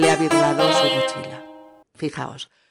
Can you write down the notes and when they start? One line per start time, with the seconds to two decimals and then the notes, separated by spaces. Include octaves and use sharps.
0.02 G4
0.31 E4
0.59 C4
0.67 D#4
0.74 C4